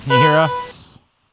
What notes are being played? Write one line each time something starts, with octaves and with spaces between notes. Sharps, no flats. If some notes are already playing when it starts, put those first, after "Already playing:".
B4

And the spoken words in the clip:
Can you hear us?